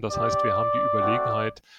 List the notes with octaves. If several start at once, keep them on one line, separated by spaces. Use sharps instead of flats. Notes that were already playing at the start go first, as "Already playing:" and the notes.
C4 G4 D5
A3 C4 F#4